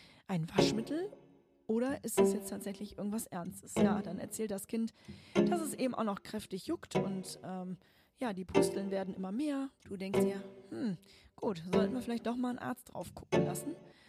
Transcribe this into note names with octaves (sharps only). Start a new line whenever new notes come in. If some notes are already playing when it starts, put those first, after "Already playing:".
C#3 F3 A#3 C#4 F#4
G3 C4 E4 G4
A2 E3 G#3
F3 G#3 C#4 F4
D#3 F#3 B3
F3 A#3 D4 G4
B2 G3 B3
A2 E3 G3 B3
D3 F3 A3 C#4 F#4